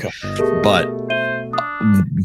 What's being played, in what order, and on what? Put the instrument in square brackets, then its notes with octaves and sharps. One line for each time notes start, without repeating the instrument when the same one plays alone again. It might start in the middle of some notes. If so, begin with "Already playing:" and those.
[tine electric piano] G1 [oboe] D#5
[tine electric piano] B2 A3 [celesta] G4 G#4 A#4
[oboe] C5 [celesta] E5 D#7 G7
[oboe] D4 [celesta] D#6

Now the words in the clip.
Okay. But um,